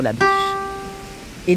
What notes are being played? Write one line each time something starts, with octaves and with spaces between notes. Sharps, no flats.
G4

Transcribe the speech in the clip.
la biche. Et